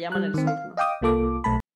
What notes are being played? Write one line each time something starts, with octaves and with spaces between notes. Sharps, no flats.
G3 F#6
D#3 C4
F5
D#5 F5 G5 D6 D#6
C2 A#3 F4 A4 D6
B1 A3 A5 B5